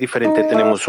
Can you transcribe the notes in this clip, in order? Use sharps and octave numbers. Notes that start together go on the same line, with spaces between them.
D#4
A3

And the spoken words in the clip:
diferente. Tenemos